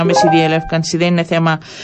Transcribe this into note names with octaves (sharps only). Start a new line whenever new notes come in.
G4
C5
G#5
D#5
G5